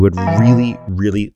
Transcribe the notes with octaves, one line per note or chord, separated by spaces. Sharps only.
A#3
E3
B2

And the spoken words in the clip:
would really, really